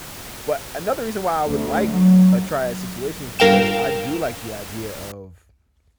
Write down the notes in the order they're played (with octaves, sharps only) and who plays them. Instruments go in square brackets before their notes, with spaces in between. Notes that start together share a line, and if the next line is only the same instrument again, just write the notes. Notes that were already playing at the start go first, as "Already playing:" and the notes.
[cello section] D2
F#3
[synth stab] G1 A#4 F5 G5 E7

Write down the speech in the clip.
But another reason why I would like a triad situation is because I do like the idea of